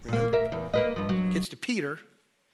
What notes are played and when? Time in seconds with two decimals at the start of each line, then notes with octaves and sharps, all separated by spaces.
0.08 A#2 A#3
0.33 A#4 E5
0.52 E2
0.74 A#3 B4 D#5
0.96 G2 F3
1.09 F#3